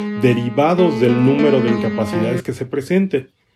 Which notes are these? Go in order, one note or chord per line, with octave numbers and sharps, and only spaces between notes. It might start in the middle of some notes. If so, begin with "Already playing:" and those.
Already playing: G#3
A3
B3
A3
G#3
F3